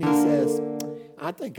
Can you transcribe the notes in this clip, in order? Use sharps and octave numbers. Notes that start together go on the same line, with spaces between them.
D3 A#3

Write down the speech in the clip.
he says, I think